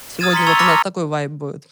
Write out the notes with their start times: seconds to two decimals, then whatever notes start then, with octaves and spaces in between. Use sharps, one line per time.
0.19 D#6 F6 G#6 A6 D#7 E7
0.33 A#5 C6 B6 C#7 G7
0.46 A5 C#6 E6 G#6 A6 F7
0.59 A#5 B5 D6 F6 A#6 C#7